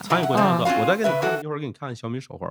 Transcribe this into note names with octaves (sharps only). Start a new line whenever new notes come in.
B2 F#3 E4
F#5
A2 F3 C5
C4 C#4 F4 F#4 F5
C#3 B4 E5
E3 F#4 A4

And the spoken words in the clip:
参与过酿造，嗯我再给你看，一会儿给你看看小米手环。